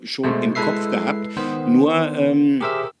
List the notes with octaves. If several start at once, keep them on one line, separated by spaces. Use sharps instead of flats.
B2 G#3 A3 C5
G#3 E4 A4 B4 E5 C7
D#3 B3 C5
G4 G#4 A#4 C5 E5 E6